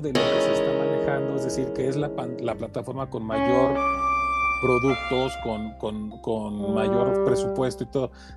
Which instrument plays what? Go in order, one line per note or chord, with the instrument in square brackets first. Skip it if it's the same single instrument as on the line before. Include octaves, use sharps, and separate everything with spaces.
[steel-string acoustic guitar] D#3 E3 G#3 C#4 A#4 D#5
[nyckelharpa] C#4
D6
F5
[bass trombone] G3